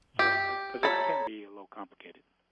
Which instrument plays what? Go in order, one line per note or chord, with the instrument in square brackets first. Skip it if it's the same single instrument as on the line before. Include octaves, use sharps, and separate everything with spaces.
[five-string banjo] G4
[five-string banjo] A4 B5 [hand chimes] C#5 A#5 G#6